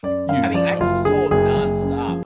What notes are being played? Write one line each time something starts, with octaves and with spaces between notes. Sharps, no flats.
F#2 D5
F#2 F5
F3 D5
F#1 F4
D3 G#4
F#1 G#4
F#1
F#2
F3